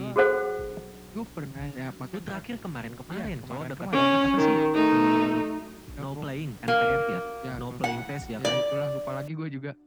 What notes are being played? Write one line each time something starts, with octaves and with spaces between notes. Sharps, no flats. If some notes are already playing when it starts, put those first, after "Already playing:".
F#4 G#4 A4 C5 F#5
C#4
D#3
A3 D#4
A#3
F#5
D5